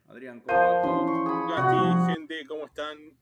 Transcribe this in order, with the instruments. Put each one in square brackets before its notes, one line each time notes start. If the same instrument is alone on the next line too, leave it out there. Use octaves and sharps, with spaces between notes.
[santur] F3 C5 [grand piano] A#4 F5 D#7
[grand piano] E3 C#4 F4 [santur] C6
[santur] C#6
G#4 B5
[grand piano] C3 [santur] F#4 F#5
[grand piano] F3 G3